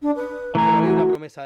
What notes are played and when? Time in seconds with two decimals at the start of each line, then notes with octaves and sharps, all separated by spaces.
0.02 D4
0.15 B4
0.55 E3 A3 G#5 A#5
0.84 F#4